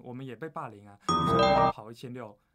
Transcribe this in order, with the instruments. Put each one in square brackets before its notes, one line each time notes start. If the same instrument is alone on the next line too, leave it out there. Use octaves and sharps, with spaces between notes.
[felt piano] E2 [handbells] D#6
[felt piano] C2
[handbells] D5 G5
[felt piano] D#5 A#5 D6